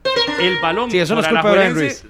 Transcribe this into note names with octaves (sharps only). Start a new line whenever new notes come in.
C5
A#4
D4
A#4